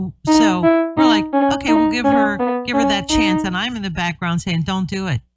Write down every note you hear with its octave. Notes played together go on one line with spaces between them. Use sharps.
D#4
E4
D#4
C#4
D#4
C#4
B3
C#4
D#4